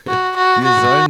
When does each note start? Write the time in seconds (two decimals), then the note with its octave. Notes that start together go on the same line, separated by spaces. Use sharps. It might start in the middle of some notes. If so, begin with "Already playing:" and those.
0.08 F#4
0.36 F#4
0.64 F#4